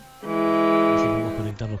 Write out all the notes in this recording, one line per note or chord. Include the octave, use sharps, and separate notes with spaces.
E3 G#3